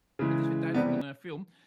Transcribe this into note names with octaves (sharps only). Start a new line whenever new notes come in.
C#3 E3 G#3
C3 E3 G3 B3